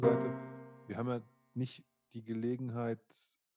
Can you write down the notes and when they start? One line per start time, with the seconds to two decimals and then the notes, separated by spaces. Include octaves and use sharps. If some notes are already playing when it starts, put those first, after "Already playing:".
0.02 C3 A#3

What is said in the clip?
Seite, wir haben ja nicht die Gelegenheit